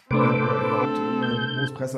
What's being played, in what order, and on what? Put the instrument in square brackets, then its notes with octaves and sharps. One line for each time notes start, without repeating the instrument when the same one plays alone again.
[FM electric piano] C3 A3 D4 [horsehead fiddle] C4 A4 [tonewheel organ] B4 C5 D6
[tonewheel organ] G6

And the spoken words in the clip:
äh, oder überhaupt ohne Großpresse.